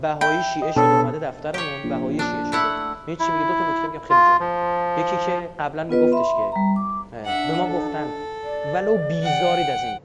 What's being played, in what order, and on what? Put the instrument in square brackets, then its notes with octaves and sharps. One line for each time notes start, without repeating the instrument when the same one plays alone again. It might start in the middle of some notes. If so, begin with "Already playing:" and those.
[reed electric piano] E5 B5 [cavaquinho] G5
[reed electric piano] D#5
[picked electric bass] B2 [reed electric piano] D4 B4 C#5 [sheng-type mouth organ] A4
[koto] G4 C#5
[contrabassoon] A#1
[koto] D4
A3 E4 F#5
[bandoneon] E4
F4
F3
[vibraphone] B3 F4 B4 D#5
E5 B5 C6
G3 A#5
D6
[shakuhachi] D4 [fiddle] E5 F#5
[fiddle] A4
[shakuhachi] D5
[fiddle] F#5 G5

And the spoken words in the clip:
بهایی شیعه شده اومده دفترمون بهایی شیعه شده. می چی میگه؟ دو تا نکته میگم خیلی جالب. یکی که قبلا میگفتش که به ما گفتن ولو بیزارید از این